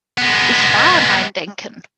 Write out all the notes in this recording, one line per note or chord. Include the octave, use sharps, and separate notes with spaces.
G#3 B3